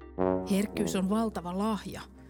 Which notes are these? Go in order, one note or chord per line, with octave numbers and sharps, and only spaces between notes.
F#2
E2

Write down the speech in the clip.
Herkkyys on valtava lahja